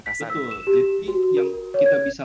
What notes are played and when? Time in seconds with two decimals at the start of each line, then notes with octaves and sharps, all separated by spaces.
0.06 B6
0.30 E6
0.51 E7
0.67 G4
1.08 F#4
1.37 A#4
1.74 C#5
1.86 G#6